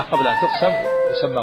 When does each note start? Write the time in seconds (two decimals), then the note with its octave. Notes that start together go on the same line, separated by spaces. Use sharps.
0.14 A#5
0.25 A5
0.37 A#5
0.50 A5
0.54 F5
0.60 E5
0.84 C5
1.07 B4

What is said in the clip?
قبل أن تقسم يسمى